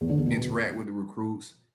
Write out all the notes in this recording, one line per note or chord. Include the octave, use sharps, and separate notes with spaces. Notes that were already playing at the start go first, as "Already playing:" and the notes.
E2
D3
E2
B2